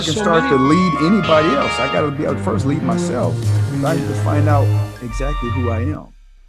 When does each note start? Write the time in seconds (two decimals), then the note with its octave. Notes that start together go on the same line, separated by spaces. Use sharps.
0.18 B4 G#5 C#6
0.64 C6 D6
0.95 D5 D#5 F5
1.24 G#3 D#6
1.62 G#4 A#4
2.24 G2
2.59 C3
2.83 F3
3.19 A#2
3.40 G#2
3.68 C#3
4.00 G#2
4.31 G#2
5.10 F1 A#5 D6
5.44 F#2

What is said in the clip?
can so start many... to lead anybody else. I gotta be able to first lead myself. So I need to find out exactly who I am.